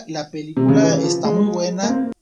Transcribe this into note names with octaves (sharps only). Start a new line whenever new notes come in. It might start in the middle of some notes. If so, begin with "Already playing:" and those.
C3
C#3
E3
F3
G#3
A#3
C4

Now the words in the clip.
La película está muy buena.